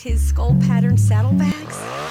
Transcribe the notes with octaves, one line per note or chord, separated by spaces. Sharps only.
C#2
C#3 F#3
G#2
F#3 C#4